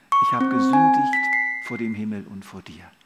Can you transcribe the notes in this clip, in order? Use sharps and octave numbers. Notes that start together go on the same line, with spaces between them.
C#6
C4
G#5
B6
C7